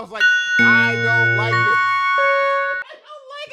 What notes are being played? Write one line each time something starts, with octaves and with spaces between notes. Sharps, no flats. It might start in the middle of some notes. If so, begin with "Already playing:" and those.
F#6 A#6 F7
A#2 C#7
C#6 A#6
C#5